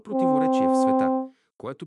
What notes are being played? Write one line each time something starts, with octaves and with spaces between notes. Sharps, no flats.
C4